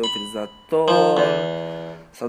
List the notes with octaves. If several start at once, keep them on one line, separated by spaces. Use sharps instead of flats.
B5
F3
E2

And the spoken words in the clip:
utilizator, sau